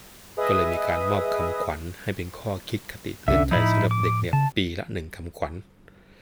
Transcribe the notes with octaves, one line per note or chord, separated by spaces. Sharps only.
G#4 B4 D#5 E5 D#6
C2 D3 C#4 E5
A2 F3 D#4 E4 B5
D6
C#3 A5